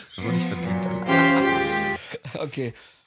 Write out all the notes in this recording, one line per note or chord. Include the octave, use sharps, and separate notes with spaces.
F3 B3
A#2 F#3
E3 C#4 F4 G4 C5 F5
G#3 F4 G4